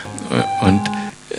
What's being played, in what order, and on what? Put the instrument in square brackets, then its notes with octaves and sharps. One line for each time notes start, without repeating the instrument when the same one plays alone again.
[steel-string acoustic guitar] G#2
G5
G#3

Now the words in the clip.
Und,